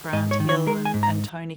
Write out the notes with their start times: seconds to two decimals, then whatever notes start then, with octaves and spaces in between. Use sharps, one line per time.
0.13 G#2 D#5
0.31 C#5
0.40 D#3
0.49 C#5
0.67 G#3 A#4
0.85 G#5
0.94 G#2
1.03 A#5